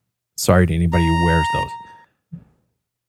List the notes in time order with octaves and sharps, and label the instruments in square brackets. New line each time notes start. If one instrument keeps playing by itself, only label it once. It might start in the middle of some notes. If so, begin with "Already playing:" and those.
[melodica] A#5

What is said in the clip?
Sorry to anybody who wears those.